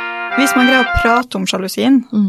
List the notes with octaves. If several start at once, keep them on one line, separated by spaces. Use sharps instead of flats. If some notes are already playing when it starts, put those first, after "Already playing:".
Already playing: A#3 F4
G3 C4 G4 F5
G5
F4 F5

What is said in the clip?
Hvis man greier å prate om sjalusien,